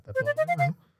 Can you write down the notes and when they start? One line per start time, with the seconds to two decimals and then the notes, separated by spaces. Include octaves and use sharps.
0.15 C5
0.26 D5
0.37 D#5
0.48 F5
0.59 F5